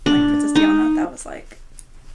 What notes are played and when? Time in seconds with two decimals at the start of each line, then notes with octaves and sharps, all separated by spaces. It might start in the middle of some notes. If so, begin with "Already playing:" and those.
0.06 D4
0.55 D#4